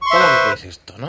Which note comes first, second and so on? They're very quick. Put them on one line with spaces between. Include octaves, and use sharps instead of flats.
C#6 C6 E5 C5 B4